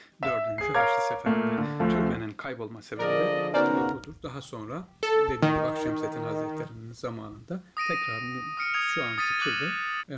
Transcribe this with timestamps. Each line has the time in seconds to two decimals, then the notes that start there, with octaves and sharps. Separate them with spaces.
0.23 E5 E7
0.58 G#4 C7
0.74 A#4 C#5 F5 A#5 D6 G#6
1.26 A#2 A3 A#3
1.58 D3
1.80 D2 F3 A3
2.99 D3 F3 G#4 A#4 D5 D#5
3.54 C#3 B3 C#4 D#4 F#4 A#4 C5 D5
5.03 A4
5.42 D#3
7.77 D#6 A#6 D7 D#7
8.57 D#6 F6 C#7 D7
8.74 D#6 G#6 D7 F7
9.18 D#6 A6 B6 D#7
9.41 D6 F#6 D#7 F#7